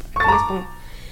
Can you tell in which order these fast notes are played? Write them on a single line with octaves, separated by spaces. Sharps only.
C#6 A6 A5 A#5 D6